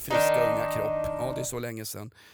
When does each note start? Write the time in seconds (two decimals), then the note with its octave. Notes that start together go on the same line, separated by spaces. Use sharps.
0.11 D#3 D4 D#4